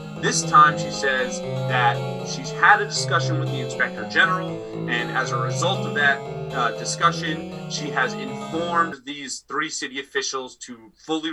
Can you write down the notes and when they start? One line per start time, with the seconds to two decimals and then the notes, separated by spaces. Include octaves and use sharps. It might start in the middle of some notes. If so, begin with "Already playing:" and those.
Already playing: D#3 G#3 C#4
0.16 E2
0.42 D#3 C4
0.67 G#2
0.80 C4
0.93 G#3
1.18 F#3 C4
1.43 C3
1.56 C#4
1.69 A3
1.94 F#3 C#4
2.19 D#3
2.45 A3
2.70 D#3
2.96 C3
3.21 C2
3.46 A3 C4
3.72 F#3
3.97 G#2
4.22 E3
4.48 A2
4.74 A1
4.99 D#3 C#4
5.24 C3
5.50 F#3
5.74 G#3 A3
6.00 C#3
6.25 D#2
6.50 A3 C4
6.76 D#3
7.01 E2
7.27 F#3
7.52 D#3
7.78 A3
8.02 G#3
8.28 C#3
8.41 D#4
8.54 F#2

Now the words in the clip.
This time she says that she's had a discussion with the inspector general, and as a result of that uh, discussion, she has informed these three city officials to fully